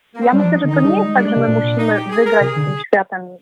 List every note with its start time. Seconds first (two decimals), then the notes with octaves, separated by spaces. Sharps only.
0.14 A#3
0.21 C4
0.32 G3
0.38 D4
0.43 F3
0.53 D#4
0.64 D3
0.68 D#4
0.74 D#3
0.84 G3
0.94 G3
1.05 G#3
1.16 G3 D4
1.26 G#3
1.36 C3
1.47 A#2
1.78 D#4
1.94 G4
2.10 G#4
2.25 A#4
2.41 C3 G#4
2.56 D3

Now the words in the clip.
ja myślę, że to nie jest tak, że my musimy wygrać z tym światem